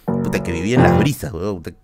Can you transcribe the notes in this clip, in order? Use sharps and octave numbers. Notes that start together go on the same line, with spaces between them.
F#1
F1 F2